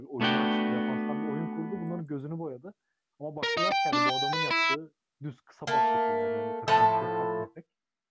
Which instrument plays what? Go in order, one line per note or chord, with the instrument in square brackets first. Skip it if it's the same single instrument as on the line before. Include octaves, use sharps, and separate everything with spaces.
[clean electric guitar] A3 B3 D4 F#4 G5
[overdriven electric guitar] A#4
D#4
G5
D4
G5
B4
E4
[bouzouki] A3 A#3
A2 F3 A4 E5